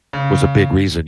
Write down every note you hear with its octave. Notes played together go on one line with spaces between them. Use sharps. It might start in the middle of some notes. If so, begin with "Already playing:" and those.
C#3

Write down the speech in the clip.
was a big reason.